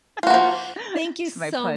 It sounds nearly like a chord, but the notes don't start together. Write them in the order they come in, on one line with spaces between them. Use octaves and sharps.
F4 F#4 A#3 F3